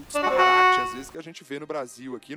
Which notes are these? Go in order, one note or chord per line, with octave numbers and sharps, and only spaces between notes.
D4
F#4
C4
F#4